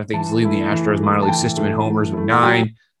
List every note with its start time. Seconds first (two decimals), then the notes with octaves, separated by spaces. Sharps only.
0.14 E3 A5
0.42 A3 E4
0.71 E3
1.00 A3 E4
1.22 A5
1.27 E3 G5
1.57 A3 E4
1.86 E3
2.13 A3 E4
2.32 F#5
2.43 F#3 G5